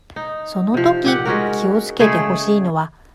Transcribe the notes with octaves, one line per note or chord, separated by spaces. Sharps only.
D#4
C3 F3
A#2 G4 F#5
G#3 C#4 F#4 A#4
C#3 G#3 A3 G#4